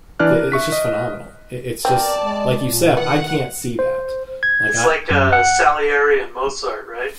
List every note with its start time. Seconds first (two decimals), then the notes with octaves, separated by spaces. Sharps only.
0.19 E3 D4 D5 F6 F#6
0.35 A#4
0.52 E5 C#6 B6
0.72 D#5
1.85 G3 B3 C4 A#4 D5 A5
2.20 G#3
2.65 A#2
2.97 D#3 B3 F#5
3.79 C5
4.43 G#6
5.10 F#2
5.33 F#5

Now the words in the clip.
it's just phenomenal. It's just like you said, I can't see that. Like it's I, like uh, Salieri and Mozart, right?